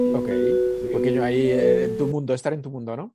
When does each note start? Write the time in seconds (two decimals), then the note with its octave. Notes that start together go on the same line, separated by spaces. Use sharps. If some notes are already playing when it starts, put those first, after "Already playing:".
Already playing: B3 B4
0.09 F#4
0.31 F#4
0.52 F#4
0.74 F#4
0.96 B3
1.18 B3
1.39 F#4
1.44 D5
1.53 B4
1.60 F#3 A4
1.82 A3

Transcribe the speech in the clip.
y- ok, un pequeño ahí eh, en tu mundo, estar en tu mundo, ¿no?